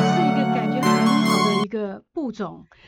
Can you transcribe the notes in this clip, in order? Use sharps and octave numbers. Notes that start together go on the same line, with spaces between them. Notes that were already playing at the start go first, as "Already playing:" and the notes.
Already playing: D3 F#3 A3 F#5
D3 F#3 A3 C6
C#6
C6
C#6